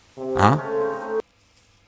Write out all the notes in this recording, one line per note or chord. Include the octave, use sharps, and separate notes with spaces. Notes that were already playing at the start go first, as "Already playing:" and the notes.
C3
G#3 C4
C#3 A3 C#4
C4 D#4
D#4
A3 C#4